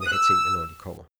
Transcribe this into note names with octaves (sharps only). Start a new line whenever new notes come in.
D#6
F#6
E6